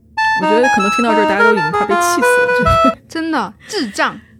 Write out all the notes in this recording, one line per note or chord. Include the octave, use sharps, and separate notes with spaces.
A5
D#4
G#5
E6
D#4
A#4
A5
G#4
F4
B4
B4
E5